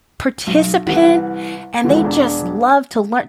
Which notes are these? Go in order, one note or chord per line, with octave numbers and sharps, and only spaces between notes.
B1
C2 E3 F#5
D3 E3 F3 G#3
E1 D4